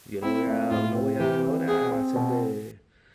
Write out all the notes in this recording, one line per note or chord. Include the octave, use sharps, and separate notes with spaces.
C4 E4
A3
A2 F4
C4
E3 G4
C4
C4 G#4
C4
B2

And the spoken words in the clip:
Yo no voy a, no voy ahora a ser de,